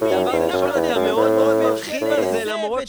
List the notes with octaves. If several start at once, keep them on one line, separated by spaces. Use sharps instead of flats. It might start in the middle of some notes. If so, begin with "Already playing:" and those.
A2
F#2
E2
F#2
E2
F#2
A2
A2
A2
F#2